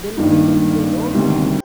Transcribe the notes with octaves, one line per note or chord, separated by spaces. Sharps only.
G2 D#3 A#3 D#4
D2 C3 D#3 G3